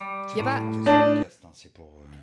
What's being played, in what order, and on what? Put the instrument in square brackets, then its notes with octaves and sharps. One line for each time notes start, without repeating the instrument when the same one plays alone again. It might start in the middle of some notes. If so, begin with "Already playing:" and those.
Already playing: [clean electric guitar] G3
A2
[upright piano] D4 [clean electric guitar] D#4